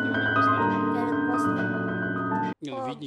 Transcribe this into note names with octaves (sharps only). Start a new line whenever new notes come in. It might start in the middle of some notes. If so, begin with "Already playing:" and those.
Already playing: A2 A3 C4 D#4 F#6
G6
F#6
D#6
C6
D3 G3 A#3 D4 A#5
C6
G6
D#6
A#2 F#3 A3 D#4 F#6
F#6
F#6
G6
F#6
D#6
D3 F#3 A#3 A5